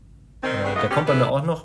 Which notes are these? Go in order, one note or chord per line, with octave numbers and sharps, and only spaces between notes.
D#3 C4
C#3 G#3 A3 B3 C4
G#2 C#3 A3 B3 F4 D#5
B2 C#4 G4
B3 E4 G#4 A4 B4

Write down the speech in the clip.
Äh, der kommt bei mir auch noch.